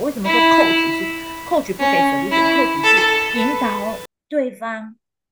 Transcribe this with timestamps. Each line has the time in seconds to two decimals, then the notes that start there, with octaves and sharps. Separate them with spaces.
0.25 E4
1.80 C#4
2.31 E4
2.84 A4
3.35 B4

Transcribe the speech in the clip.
为什么说 coach 是什么？coach 不给 solution，coach 是引导对方。